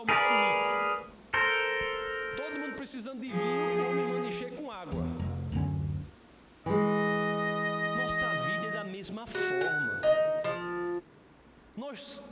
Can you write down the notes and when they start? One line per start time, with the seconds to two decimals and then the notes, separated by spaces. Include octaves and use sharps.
0.09 G#4 A#4 B4 D5
1.34 A4 A#4 C5
3.29 F3 G#4
4.92 E2
5.19 F1 F2
5.52 D1 F#2 D3 C#4
6.66 E3 G#3 D#5
9.35 F#4
9.61 F#5
10.03 D#4
10.44 F3